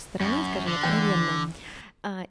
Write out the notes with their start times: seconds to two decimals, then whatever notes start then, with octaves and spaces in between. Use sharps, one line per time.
0.21 F#2
0.67 D3
0.83 E3 G5